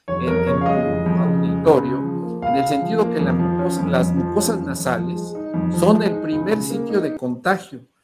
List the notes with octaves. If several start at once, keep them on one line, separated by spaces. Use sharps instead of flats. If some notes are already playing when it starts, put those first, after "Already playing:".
F1 C#5
F2 A#4
C#3 C#5
F5
G#3 D#5
F1
F2
C#3
G#3
C#2
C#3
F3
A#3
C#2 F5
C#3
F3
A#3
F2
F3
C#4
F2
F2
F3
C#4
F2
F2
F3
G#3
D#4
F2
F3
G#3
D#4
C#2
C#3
A#3
D#4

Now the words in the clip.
en, tu auditorio, en el sentido que las mucosas nasales son el primer sitio de contagio